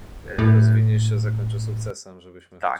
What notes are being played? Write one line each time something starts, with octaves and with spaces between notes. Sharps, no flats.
A2